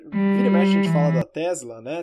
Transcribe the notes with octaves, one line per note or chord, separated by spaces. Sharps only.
G3
E3